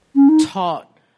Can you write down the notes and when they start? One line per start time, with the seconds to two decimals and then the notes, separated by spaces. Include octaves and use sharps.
0.15 C#4
0.28 D#4